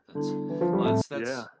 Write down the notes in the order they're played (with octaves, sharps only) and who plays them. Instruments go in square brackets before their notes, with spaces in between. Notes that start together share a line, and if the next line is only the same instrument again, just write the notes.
[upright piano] D3 [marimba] G3 B3 E4
[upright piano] E3
F3
G3
[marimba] A2 G3 C4 [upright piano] A3